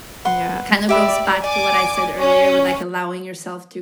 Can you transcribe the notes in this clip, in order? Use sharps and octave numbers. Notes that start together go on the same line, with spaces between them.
B4 F#5 C6
G4 D5 E5 B5
D5 G#5 D6
C#4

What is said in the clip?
Yeah. It kind of goes back to what I said earlier with like allowing yourself to